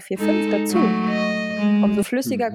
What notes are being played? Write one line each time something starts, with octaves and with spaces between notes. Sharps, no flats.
G#3 D#4 A4
F#3 A3
D#5
G#3